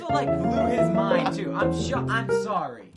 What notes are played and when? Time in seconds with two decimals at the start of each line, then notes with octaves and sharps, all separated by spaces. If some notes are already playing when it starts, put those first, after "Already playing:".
0.09 C#3 F5
0.27 E2 E5
0.44 A#3 F5
0.57 E5
0.60 F2 F5
0.77 E3 E5
0.94 A#3 E5
1.11 C#4 C5
1.28 E3
1.44 C#4
1.61 E2 C5
1.79 F1
1.95 C3
2.12 G3
2.29 G3 A#4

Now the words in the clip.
what like blew his mind too. I'm sure. I'm sorry.